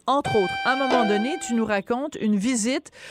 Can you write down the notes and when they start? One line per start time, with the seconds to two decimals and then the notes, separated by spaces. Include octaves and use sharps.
0.25 G5
0.90 E4 B4 F5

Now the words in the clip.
Entre autres, à un moment donné, tu nous racontes une visite